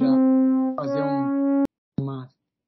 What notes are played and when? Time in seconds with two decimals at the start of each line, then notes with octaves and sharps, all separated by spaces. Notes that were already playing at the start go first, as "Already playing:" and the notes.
Already playing: C4
0.83 C#4